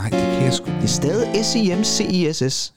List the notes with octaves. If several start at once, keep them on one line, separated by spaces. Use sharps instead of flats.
A2 F#3 A#3 C#4 F4
F2 D3 F3
E3 A3 C4 E4 G4
E3 A3 C#4 F#4